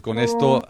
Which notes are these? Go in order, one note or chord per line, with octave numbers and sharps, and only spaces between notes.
A#3